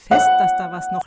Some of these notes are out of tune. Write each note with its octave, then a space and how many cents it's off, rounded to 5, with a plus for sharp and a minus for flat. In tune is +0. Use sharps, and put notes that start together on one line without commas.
F#5 +5